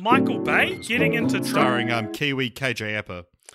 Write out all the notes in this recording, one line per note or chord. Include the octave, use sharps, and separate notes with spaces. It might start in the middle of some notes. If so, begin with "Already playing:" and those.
A2 C3 F#3 A3 C4 D4
C7
D#3 E3 C#4 D#4 A4 C#5
A#1 C3
G#3 E4 F#5 G#6